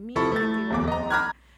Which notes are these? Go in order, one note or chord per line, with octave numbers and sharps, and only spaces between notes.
C3 F3 E4 A4 B5 C#6
A3 A6
D1 E2 D6
D#5 A#5
A#5 B5 D6 F6 F#6 G#6